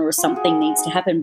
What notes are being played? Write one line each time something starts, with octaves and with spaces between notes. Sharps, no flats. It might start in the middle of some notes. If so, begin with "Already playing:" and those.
F4
F#4
G#4
G#3 F#4 A#4
G#3
D#4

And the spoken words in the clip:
or something needs to happen.